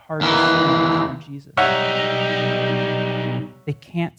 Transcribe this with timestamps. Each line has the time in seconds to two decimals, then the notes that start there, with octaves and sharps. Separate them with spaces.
0.21 D#2 E3
1.57 B1 G3 D#4 C#5 E5 F#5